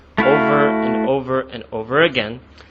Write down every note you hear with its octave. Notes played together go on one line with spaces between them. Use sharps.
A3 E4 F#4 F5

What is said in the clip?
over and over and over again.